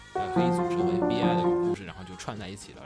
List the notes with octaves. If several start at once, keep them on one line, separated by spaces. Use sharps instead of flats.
F#4
F3
F4
F#3
D4
F3
F4